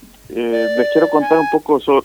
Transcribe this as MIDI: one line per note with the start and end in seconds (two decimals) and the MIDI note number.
0.52 1.24 74
1.22 1.55 80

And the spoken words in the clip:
eh, les quiero contar un poco